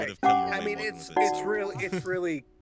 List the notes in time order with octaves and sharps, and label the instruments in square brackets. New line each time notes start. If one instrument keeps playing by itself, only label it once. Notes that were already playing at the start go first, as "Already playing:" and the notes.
[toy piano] C#4 G4 F#5 D6
D#4 F#4 D5 F#5